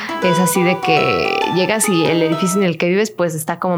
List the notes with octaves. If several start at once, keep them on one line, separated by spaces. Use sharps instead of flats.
E4
B4
G4
F#4
E5
G4
A5
G#4
D#4
E5